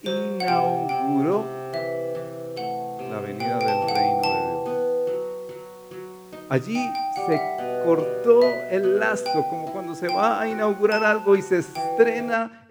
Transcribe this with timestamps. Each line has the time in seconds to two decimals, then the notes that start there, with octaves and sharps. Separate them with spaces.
0.06 F#3 C5
0.40 F#5
0.47 C3 G5
0.89 C3 G5
1.32 C3
1.73 E3 E5
2.15 E3
2.56 A3 F#5
2.99 C3
3.40 B3 G5
3.61 G5
3.68 A5
3.82 E3
3.88 F#5
3.96 G5
4.24 E3 A5
4.66 B3
5.07 F#3
5.49 F#3
5.91 F#3
6.33 D#4
6.75 D#4 G5
6.95 G5
7.16 G3 F#5
7.32 E5
7.37 F#5
7.58 B2
7.99 G3
8.42 B3 E5
8.83 B3
9.25 B4 G5
9.67 E4
10.09 C5 G5
10.50 F#4
10.92 C5 A5
11.35 F#4
11.75 E3 G5
12.18 E3